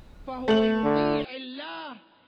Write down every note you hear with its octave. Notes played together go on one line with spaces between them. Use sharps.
A3 F#7
D3